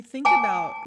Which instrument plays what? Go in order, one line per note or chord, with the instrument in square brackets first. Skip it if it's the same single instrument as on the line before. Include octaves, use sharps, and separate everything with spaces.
[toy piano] G#5 A5 D6